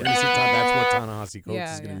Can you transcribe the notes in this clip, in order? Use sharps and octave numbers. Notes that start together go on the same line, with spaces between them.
B3 F#5